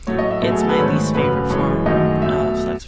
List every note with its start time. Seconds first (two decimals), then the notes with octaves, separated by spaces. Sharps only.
0.07 A2 F#3 A3 C#5
0.19 D#5
0.31 E5
0.42 B2 F#3 A3 A4
0.52 G#4
0.61 A4
0.69 B4
0.78 G#2 D#3 A3 C#5
1.14 F#2 C#3 F#3 A3 B4
1.50 F#2 E3 G#3 C#5
1.86 F#2 D#3 F#3 A3 D#5
2.22 B2 F#3 A3 E5